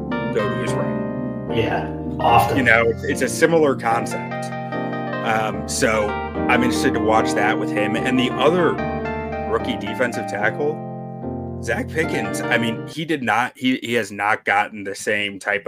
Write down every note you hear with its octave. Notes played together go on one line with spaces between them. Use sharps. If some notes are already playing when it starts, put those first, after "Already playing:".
Already playing: D2 D3 F3 C4
A#4 D5
C5 D#5
D2 C3 G3 D4
D#2 D#3 A#3 D4
D#5
F2 C3 G3 C4 D5 F5
G2 F3 A#3
A5
C3 F3 A#3 D#5 G5
F5 A5
D#5 G5
D#5 G5
C3 F3 A#3 D4 D#5 G5
D#5 G5
D5
C5 D#5
D#2 D3 A3 C4
A#4
C5
G4 A#4
F2 D#3 G3 A#3 D#4 G4
F4 A4
G4
F4
C3 D#3 A#3 D#4 G4
G4
G4
D2 C3 D#3 A#3 G4
F4
F4
G4
F4 A4
D#2 D3 A3 D#5 G5
F5 A5
D#5 G5
A2 G3 D4 D#5 G5
F5 A5
D#5 G5
C3 F3 A3
F2 C3 F3 A#3
C3 D#3 A3 D4 F5
G5
D5 F5
A#4 D5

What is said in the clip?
go to his right? Yeah, often. You know, it's, it's a similar concept. Um, so I'm interested to watch that with him. And the other rookie defensive tackle, Zacch Pickens, I mean, he did not, he, he has not gotten the same type